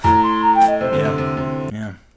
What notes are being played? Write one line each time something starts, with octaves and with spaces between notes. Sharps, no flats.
A2 A#5
C6
A#5
G5
D#5
C3 C5
D3
C3
C3
C3